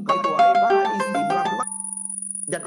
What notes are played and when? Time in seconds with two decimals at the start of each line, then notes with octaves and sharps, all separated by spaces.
0.09 C#5
0.24 C#5
0.39 F5
0.55 F5
0.70 G4
0.85 A5
1.00 C5
1.14 F5
1.30 G4
1.45 A5